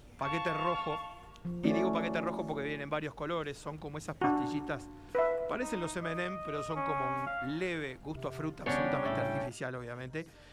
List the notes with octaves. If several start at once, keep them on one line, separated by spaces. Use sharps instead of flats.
F5 A5 C#6
F3
A3 C#4 E4 F#4 D5
D4 F#4
B4 E5
D#4
D#5
C#4
F5
C3
C#3 G3 B3 C#4 D4 C#5 G5
A2 A3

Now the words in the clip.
paquete rojo y digo paquete rojo porque vienen varios colores, son como esas pastillitas. Parecen los MM, pero son como un leve gusto a fruta, absolutamente artificial, obviamente,